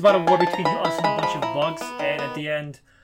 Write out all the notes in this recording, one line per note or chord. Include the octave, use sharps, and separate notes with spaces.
E3
F3 G#5
A5
F3
A#5
E3 B5
E4 B5
A#5
G#3 B5
A#5
F3 B5
E4 A#5
E4
B3
D#3
B3